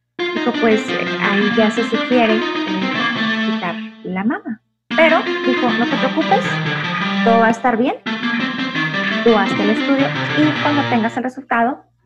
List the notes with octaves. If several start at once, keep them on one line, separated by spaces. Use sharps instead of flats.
F4
D#4
D4
C4
F3
F3
G3
A#3
A#3
A3
C4
D4
D#4
F4
D#4
D#4
D#4
C4
A3
A#3
A3
A#3
C4
F4
F4
D#4
A3
D#4
F3
G3
G3
F3
D3
D#3
D3
F3
G3
A3
A#3
C4
C4
D#3
G3
A3
A#3
C4
D#4
D4
D4
C4
D3
C3
D3
C3
A#2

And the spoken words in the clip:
dijo, pues eh, ahí ya se sugiere eh, quitar la mama. Pero dijo, no te preocupes, todo va a estar bien. Tú hazte el estudio y cuando tengas el resultado,